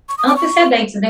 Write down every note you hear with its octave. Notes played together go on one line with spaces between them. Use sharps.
C#6
D#6
D6
C#6